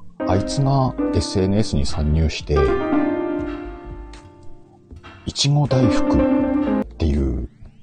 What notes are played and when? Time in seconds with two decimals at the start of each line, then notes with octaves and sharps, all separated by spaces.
0.20 C4 D#4
0.98 B3 D4
2.56 G4
2.68 F4
2.81 D#4
2.92 D4 F4
5.71 C4
5.83 D4
5.95 C4
6.07 D4
6.19 C4
6.31 D4
6.43 C4
6.55 D4
6.67 G#3 C4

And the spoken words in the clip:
あいつが SNS に参入して、いちご大福っていう